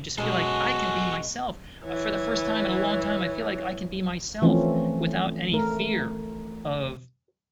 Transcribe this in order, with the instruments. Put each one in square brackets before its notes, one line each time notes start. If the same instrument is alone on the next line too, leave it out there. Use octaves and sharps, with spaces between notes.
[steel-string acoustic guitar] F#2 B2 G#3 [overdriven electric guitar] C#4 A4 [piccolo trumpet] F#4
[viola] E3 C#5
[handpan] E3 F3 A3 C4 C#4
A3 A#4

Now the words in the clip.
just feel like I can be myself. Uh, for the first time in a long time, I feel like I can be myself without any fear of